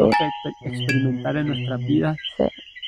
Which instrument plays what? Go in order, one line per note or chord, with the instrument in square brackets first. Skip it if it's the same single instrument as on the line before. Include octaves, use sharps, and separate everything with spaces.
[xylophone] G#5 A#5 A6
[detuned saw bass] B2
[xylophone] G#6 D7 E7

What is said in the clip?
todos que exper- experimentar en nuestras vidas. Sí.